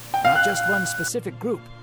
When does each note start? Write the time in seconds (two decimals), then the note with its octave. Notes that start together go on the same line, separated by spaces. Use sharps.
0.14 G5
0.25 F5
0.35 F#6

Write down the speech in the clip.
not just one specific group,